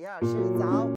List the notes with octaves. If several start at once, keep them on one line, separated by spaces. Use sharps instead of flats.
A#2
F#3
A#2
C#4